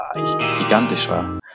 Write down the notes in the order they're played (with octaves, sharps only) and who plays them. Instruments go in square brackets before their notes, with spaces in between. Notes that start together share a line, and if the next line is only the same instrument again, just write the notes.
[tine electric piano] D#3 E4 F#4 [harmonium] G#4 D#5
[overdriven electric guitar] A#2 [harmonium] G4 E5
[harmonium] G4
[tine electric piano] F2 D#4 E6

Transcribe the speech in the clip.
äh, gigantisch war.